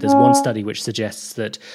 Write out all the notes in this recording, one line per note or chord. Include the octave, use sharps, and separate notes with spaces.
C#4